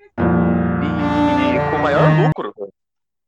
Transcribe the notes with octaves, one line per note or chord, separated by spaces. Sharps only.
C2 F2 A#2
D4
D3
D#3